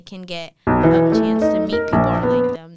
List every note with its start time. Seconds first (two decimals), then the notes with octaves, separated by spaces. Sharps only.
0.67 B1
0.83 E3
1.12 A3
1.42 D#4
1.73 A#4
1.93 A#1
2.23 B3